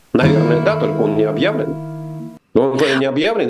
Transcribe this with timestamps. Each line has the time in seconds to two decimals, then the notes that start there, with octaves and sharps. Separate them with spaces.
0.21 D#3 A#3 E4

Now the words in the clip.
Наверное, да, только он не объявлен. Он не объявлен.